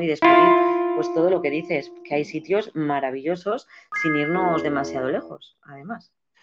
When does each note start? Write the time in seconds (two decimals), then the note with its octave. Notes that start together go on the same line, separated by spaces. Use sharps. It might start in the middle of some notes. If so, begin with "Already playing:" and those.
0.22 E4 F4
3.92 D#6 G#6 C7
4.33 E2